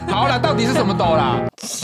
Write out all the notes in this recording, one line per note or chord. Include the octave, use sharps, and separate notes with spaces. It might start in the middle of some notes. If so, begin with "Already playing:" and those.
Already playing: E2 B2
E1
F3 G#4
G#2
A#1
G#3 G4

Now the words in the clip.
好了， 到底是什么斗啦？